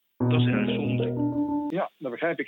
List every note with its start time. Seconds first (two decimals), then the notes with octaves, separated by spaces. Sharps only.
0.20 B2
0.37 B2
0.53 G#3
0.68 A#4
0.84 B2
1.00 A#4
1.17 D4
1.32 D4
1.48 D4